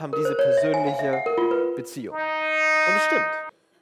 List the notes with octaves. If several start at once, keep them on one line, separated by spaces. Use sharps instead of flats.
A#4
C5
C#5
E5
G#5
F5
E5
F#5
A#4
F4
B4
D#4